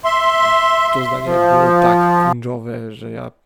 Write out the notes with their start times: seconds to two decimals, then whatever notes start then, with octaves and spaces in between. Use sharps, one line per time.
0.04 E5 C6
1.25 F3